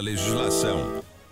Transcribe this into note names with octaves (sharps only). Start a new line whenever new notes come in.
E3 A3 G4 D#5 E5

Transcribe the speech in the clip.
legislação.